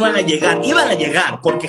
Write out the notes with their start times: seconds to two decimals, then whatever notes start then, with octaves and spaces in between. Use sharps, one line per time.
0.03 D#4 A#4
0.41 A#2 D#4 G#4
1.48 F4 D#5